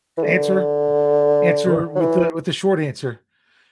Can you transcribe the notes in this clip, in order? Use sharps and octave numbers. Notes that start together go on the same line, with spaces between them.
E3
D3
F#3
E3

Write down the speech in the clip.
answer answer Sure. with the with the short answer.